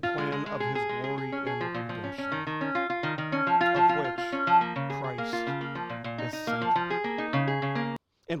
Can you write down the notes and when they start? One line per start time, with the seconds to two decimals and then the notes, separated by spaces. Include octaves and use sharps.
0.03 F4
0.18 G#3
0.32 G#3
0.46 G#3
0.60 G#4
0.75 G#4
0.89 G#3
1.04 G#4
1.18 G#4
1.32 C#4
1.46 G#4
1.61 F3
1.74 A#2
1.89 F3
2.04 C#4
2.18 C#4
2.32 D#3
2.47 D#3
2.61 C#4
2.75 F4
2.90 F4
3.03 D#3
3.18 D#3
3.32 C#4
3.47 F3
3.61 F4
3.76 F3
3.89 F4
4.04 F4
4.18 F4
4.32 C#4
4.47 F3
4.61 A#3
4.76 C#3
4.90 G#4
5.04 G#4
5.18 A#3
5.33 F4
5.47 C#3
5.61 A#3
5.75 F3
5.89 A#2
6.04 A#2
6.18 D#4
6.33 D#4
6.47 A#3
6.61 F3
6.76 F3
6.90 G#4
7.04 A#3
7.18 D#4
7.33 C#3
7.47 G#4
7.62 C#3
7.75 A#3